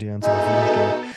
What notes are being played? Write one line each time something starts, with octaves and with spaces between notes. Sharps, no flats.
B2 G#3 B3 D#4 E4 A4